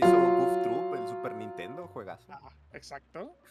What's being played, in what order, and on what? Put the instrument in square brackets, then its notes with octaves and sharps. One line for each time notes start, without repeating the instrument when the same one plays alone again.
[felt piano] F#3 F4